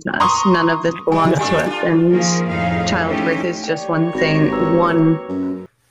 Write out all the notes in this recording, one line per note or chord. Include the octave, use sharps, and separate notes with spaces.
A#5 C6 C#6 D#6
G3 G#5
G3 A3 D4 G4 G#5
D4 F4
D#3 F3 A#3 G#4 A#4
F2 A2 D#4 G#4 F5
F3 A3 C#4 D#4 E4 G4
A#3 G4 C#5 D5 G5
G#1 F#4 A#6
B4 A#5 E6
F#2